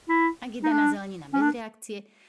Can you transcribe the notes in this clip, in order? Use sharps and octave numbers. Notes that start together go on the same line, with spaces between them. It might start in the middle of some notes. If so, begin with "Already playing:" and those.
E4
D#4
D4
C#4
D4